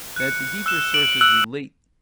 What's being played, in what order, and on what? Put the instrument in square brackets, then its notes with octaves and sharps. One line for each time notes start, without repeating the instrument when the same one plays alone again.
[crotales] F#6 C#7
E6 F#6 E7
[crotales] D7 [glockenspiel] F#7
[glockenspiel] E6 F#6 F#7